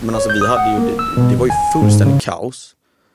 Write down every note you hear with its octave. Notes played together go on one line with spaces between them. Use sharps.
C#5
G6
D#6
F#5
A#3
E6
B2
D#2
G#5
G#2
C#3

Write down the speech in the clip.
Men alltså vi hade ju, det, det var ju fullständigt kaos.